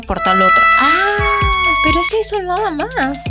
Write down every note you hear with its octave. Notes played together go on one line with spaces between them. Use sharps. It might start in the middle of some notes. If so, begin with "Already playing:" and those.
E5
C#6